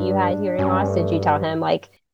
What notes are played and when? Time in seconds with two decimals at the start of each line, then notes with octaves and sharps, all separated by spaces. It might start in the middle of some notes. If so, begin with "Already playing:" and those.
Already playing: G2 D4
0.59 G2 C#4
0.88 A3
1.19 F#3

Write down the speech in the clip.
you had hearing loss? Did you tell him, like,